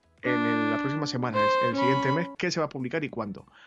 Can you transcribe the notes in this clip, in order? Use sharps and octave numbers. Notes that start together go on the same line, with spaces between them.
D4
C5
C#4 B5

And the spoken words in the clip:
en la próxima semana, en el, siguiente mes, qué se va a publicar y cuándo.